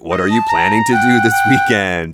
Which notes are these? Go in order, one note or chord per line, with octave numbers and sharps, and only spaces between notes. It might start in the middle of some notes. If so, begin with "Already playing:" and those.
D#5
A5
A#5
F#5 G5
G5